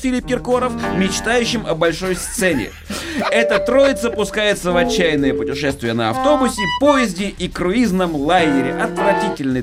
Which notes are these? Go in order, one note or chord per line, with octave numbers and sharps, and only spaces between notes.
D#3
E2 A#3
G2
D#3
G3
B3 B4 F5 G#5
C#4 A4
C4
B5
D5
F3 D#4 B4
E4 F#4 A4 A#4 E5 G#5 A5